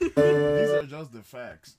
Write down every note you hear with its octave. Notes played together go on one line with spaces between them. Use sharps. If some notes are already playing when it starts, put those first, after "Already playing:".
D3 D5